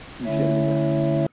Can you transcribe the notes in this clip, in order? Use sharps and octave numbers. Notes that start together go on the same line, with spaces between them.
D3 A3 C#4 E4 C#5 E5